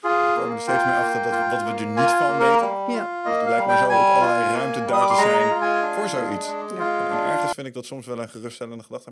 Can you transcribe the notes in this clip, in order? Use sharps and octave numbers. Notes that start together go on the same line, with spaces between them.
F4 G#4
A#3
F4 G5
A#3
F4
A#3
F4 G#5
A#3
A#4
G3
F4
A#3 D#5
F5
G3
G5
G3 G#5
F4
A#3
G3
D#6
D6
C6
G#3 A#5
A#5
F4
G#5
D4
G#3
G#3
F4
D4